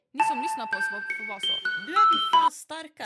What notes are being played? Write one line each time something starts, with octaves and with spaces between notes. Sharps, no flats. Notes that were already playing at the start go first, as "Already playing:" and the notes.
A5
G6
C#7
G7
F#6
E6
G7
B5